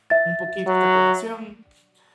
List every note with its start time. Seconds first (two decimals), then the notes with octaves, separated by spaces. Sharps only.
0.10 E5 A6
0.67 F#3